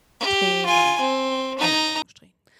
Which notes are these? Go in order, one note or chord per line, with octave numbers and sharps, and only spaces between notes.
G4
F4 G#5
C4
D#4 A#5